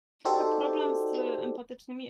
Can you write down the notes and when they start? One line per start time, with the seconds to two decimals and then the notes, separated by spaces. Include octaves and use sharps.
0.25 D#4 F#4 G4 A4 C5 D5